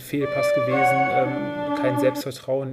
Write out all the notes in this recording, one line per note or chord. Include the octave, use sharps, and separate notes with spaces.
D5
C#5 F#5
D4